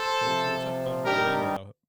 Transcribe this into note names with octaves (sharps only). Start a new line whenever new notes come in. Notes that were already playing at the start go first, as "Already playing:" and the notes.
Already playing: A4 C5
C3 F3
G2 D#3 G3 G4 A#4